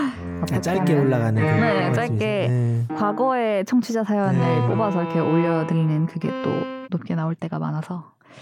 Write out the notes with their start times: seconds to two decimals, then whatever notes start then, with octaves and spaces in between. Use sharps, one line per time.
0.16 F2
0.78 D3
1.37 D#3
2.90 D#3
4.35 B3
4.70 E3
6.23 C4